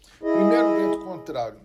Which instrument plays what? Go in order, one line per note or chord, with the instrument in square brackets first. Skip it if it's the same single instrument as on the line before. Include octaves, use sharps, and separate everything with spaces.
[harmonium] E4 G#4 D#5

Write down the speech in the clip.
Primeiro vento contrário,